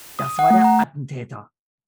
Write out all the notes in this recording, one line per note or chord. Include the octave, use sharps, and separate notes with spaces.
D#6
F#5
A3
A#5